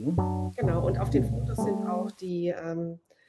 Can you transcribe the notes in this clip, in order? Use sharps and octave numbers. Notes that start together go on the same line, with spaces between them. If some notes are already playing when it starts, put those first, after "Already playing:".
F#2 F#3 D4
C2 A#2 C#3
G3 A3